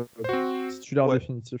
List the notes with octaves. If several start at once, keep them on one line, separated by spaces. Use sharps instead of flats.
C4 F#4 C5